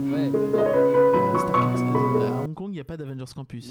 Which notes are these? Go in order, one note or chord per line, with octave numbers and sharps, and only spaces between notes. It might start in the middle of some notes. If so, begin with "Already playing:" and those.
Already playing: C#3
C#3
G#3
G#3 D#5
C#5
C#3 B4
C#3 B4
F#3 B5
F#3 C#6
B2 C#6
B2
G#3 B5
G#3